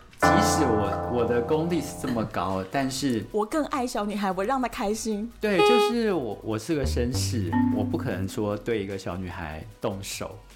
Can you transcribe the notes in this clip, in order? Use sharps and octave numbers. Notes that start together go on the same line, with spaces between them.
F2 D3 E3 D4
G#4
D#2
G2
B3 C#4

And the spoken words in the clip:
即使我我的功力是这么高，但是我更爱小女孩，我让她开心。对，就是我，我是个绅士，我不可能说对一个小女孩动手。